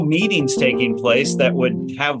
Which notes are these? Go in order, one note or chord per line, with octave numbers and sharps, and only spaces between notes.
G4
G4
A#3
G4
G4
A#3
F3
F3
G3
C3